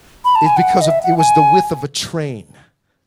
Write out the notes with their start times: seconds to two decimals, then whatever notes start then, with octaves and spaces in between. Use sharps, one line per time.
0.25 B5
0.35 A5
0.46 G#5
0.57 F#5
0.81 D#5
0.88 E5
1.04 F#5
1.18 G#5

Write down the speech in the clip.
is because of, it was the width of a train.